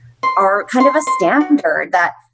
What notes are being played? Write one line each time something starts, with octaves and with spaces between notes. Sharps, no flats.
C6
C6
C6
F#4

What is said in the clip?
are kind of a standard that